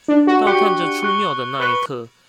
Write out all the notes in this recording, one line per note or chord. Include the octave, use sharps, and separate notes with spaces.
D4
F#4
G4 C#6 F#6 C#7 G7
C#6 F#6 C#7 G7
B4 C#6 F#6 C#7 G7